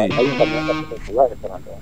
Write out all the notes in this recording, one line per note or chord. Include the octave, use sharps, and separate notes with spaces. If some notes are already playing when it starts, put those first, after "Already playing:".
D3
B3
C#3
B3
D#3